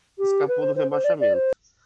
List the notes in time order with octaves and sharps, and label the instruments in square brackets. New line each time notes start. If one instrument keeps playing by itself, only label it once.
[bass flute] G4
B4
C5
C5
C5
D5
D5
C5